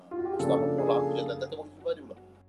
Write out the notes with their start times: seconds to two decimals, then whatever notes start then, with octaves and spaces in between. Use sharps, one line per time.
0.11 F4
0.19 F#4
0.25 G4
0.33 G#4
0.39 C#3 F3 A#3 D4 A4
0.58 A4
0.78 G#4
0.97 A4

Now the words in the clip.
estava por lá, podia até ter morrido de varíola.